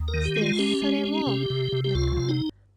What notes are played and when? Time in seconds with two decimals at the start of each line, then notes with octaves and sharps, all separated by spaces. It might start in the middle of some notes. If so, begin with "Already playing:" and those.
Already playing: D#2
0.08 A#4
0.14 D#3
0.25 G4
0.36 G#3
0.41 F4
0.59 C#4 G4
0.82 G#3
1.04 C#4
1.27 C3
1.50 C3
1.72 C3
1.84 G4
1.95 C#2 F4
2.17 C3
2.29 D#4